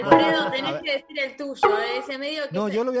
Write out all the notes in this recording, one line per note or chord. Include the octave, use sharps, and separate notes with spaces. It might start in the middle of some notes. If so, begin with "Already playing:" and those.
E4 A#4 C#5 E5 G#5 B5
G4 G#4 A#4 G#5